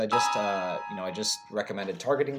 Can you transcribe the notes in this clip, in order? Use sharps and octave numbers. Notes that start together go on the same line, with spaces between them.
G#5 A#5 B5 D#6 E6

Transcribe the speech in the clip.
I just, uh, you know, I just recommended targeting